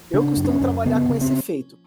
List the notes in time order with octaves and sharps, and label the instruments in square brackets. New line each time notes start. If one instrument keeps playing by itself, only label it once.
[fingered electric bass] C#3 D4
F#2
D4
C#4
F#2
C#3 B3
C#3
C4